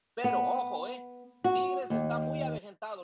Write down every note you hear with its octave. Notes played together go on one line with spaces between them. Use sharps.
B3
F#4
D#2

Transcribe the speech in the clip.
Pero, ojo, eh, Tigres está muy avejentado.